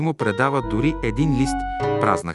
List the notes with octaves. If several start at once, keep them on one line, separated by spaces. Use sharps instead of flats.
A#4
F#1 E4 B4
C#4
F#5
A2 C#3 G3 D#4